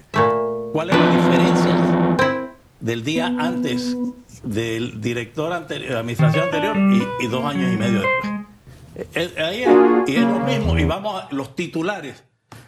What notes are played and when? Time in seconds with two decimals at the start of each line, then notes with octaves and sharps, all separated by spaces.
0.14 A#2 A3 E5
0.92 E2 F3 D4 B4
2.19 C4 E4
3.16 B3
6.19 D#3
6.34 C#5
6.53 D4
6.74 G3
7.00 B4
7.31 A#3
7.55 F#3
7.80 G3
8.04 C5
8.24 G#3
9.64 A#3 D4 F4 F#4 G#4
10.16 C#3 A#3
10.64 E2